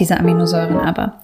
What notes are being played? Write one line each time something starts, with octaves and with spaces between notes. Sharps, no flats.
G#4 A4
F4
E5
D#4 C#5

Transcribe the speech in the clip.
diese Aminosäuren aber.